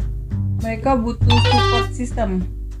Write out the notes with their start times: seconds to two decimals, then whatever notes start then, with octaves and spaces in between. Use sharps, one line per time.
1.32 A5
1.38 A#5
1.45 B4
1.51 G#5
1.58 G4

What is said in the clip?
mereka butuh support system.